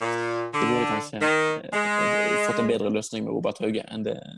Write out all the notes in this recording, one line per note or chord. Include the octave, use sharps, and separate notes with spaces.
A#2
D3
D#3
G#3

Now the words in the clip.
de burde kanskje eh, fått en bedre løsning med Robert Hauge enn det,